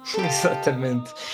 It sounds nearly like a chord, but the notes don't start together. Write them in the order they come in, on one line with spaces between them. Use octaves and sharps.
A4 G4 F4